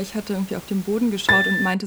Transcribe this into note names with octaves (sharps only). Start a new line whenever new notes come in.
A6